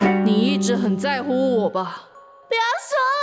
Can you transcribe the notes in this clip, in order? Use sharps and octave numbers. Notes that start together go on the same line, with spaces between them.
G2 G3 D4 F#4 G4 F#5